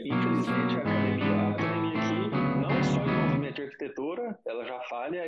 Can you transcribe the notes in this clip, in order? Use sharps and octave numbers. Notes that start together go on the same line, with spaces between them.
B2 F#3 A#3
B2 F#3 A#3
G#2 E3 G#3 B3
G#2 E3 G#3 B3 D4
A2 E3 A3 C#4
A2 E3 A3 C4
D2 C#3 F#3 B3
D2 C#3 F#3 B3 C4
D#2 C#3 E3 G#3 B3